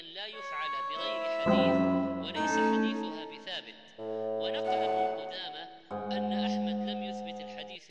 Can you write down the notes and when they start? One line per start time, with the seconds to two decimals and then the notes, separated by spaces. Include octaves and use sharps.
0.34 C#5
0.96 E4 C5 E5 F5 B5
1.46 F#2 F3 G#3 C4
2.36 A2 C#4 D#4 A5
3.99 A2
4.67 F#5
5.91 G#2 F#5